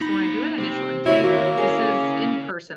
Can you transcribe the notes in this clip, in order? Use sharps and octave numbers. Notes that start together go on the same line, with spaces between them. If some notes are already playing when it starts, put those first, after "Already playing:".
A#3 D#4 B5 A#6
C3 C4
C#3 A3 E4 F#4 C#5 E5
D#2 A#3 F#4
C#4 E4 G#4 A#4 C#5 F5 G#5